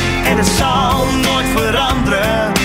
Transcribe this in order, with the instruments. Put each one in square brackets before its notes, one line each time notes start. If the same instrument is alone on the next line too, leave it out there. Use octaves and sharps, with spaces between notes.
[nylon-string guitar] E3 F#3 G#4
D2 G2 B2 D#3 F3 G3
C5